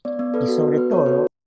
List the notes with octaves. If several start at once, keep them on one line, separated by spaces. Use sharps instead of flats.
B3 D5
B3
A4 B4
F#4
B3
B3 B4
A4 C#5
F#4 B4